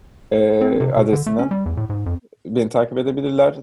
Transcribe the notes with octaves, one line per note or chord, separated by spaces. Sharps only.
C4
C3
B2
D3
A3
C#4
G3
E2
A2
G#2
F2